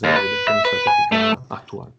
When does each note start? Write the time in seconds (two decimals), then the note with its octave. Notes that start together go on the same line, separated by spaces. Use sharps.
0.04 D#2
0.16 B4
0.48 E5
0.65 B4
0.87 G#5
1.12 A3